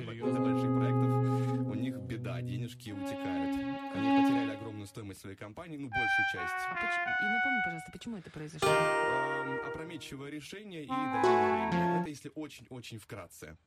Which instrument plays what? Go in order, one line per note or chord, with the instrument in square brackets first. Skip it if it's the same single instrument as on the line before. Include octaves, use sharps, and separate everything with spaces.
[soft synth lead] B2 [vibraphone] C4 C5 [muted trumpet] G#4
[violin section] C#4
C#4
[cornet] G5
F#4
F4
F#5
[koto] D#3 F4 [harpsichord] G4 [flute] A#4
[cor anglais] C4
[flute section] B4 G#5 A5
[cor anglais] A3 [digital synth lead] F#4
[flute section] E4 A#5
[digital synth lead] F3 [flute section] C#4 A5 G#6